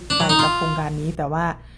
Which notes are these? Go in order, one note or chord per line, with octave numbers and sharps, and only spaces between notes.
D4
F#3
D#4
F4